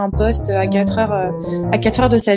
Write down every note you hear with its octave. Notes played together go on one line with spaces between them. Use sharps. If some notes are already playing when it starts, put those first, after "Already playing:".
C#2
G#2
G3
F#2
D3
E3
F3
A#2
B1
G#1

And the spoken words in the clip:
un poste à quatre heures à quatre heures de sa